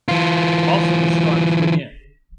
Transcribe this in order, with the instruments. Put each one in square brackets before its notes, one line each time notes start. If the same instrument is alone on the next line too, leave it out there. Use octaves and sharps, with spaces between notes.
[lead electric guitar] E3 F4